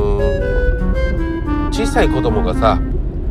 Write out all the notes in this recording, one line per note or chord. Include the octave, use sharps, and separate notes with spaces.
C#5
B4
F#3
C5
E4
D4
C#4
D#4
A#3
C4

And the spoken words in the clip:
ん小さい子供がさ